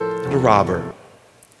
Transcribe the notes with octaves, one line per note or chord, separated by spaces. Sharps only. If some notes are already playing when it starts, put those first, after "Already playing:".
Already playing: A2 F3 A4 A#4 C5
E2 C3 F3